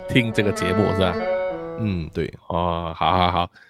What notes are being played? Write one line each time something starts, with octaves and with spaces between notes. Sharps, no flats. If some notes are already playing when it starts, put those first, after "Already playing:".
Already playing: F#3
A3
F#3
A3
A3
A3
F#3
E3